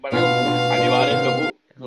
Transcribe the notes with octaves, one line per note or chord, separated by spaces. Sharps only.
B2 B3 D4 F4 F5
B2 B3 D4 F4
B2 B3 D4 F4
C3 D#3 B3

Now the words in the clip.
ඔව් මූණ පොඩ්ඩක්. ලොකු ඔව්.